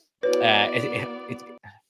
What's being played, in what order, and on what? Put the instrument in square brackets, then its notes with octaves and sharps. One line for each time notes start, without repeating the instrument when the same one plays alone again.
[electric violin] B3 D5 [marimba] E4 F#4 C#5 [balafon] B4